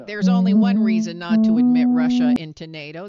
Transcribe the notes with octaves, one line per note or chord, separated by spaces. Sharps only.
F#3
G3
A3
G3
A3
A3
B3